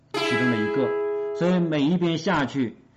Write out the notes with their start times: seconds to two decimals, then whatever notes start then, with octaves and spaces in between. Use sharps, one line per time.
0.14 E4 G#4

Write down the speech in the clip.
其中的一个。所以每一边下去，